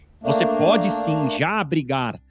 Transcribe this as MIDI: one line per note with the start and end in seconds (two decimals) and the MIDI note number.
0.24 1.36 57
0.24 1.36 58
0.24 1.36 62